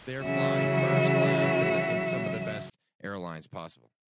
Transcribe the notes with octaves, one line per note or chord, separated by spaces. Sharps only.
C#3 E3 F#3 F#4 E5